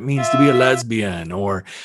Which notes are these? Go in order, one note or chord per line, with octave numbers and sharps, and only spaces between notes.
F4 E5